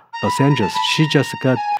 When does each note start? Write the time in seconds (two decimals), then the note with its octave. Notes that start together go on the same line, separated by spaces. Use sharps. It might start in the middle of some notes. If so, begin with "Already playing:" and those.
0.13 A#5
0.25 B5
0.38 A#5
0.49 A#5
0.61 A5
0.73 B5
0.84 A#5
1.56 G#5